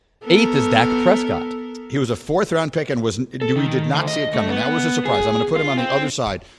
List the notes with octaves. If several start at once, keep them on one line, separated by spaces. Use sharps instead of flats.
B3 A4 A#4
A4
D#3
D2
D#5
A3
B3
G#4
F4
C4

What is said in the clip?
Eighth is Dak Prescott. He was a fourth round pick and was we did not see it coming. That was a surprise. I'm going to put him on the other side.